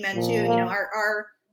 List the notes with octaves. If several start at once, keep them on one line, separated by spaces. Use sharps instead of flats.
A#2 F3
A#3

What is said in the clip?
men too. You know, are are